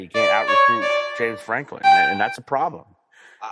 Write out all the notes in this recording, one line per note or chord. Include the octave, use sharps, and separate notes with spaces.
D5
C#5
D5
G5